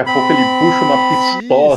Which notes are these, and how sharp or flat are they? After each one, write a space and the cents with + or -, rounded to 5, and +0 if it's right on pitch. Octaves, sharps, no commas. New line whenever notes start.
C4 -25 B5 +0